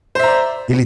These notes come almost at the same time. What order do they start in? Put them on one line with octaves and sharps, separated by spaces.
C5 E5 A#5 D5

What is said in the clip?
Ele